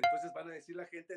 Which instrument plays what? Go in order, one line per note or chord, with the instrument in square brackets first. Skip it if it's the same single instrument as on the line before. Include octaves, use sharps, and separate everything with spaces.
[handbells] F5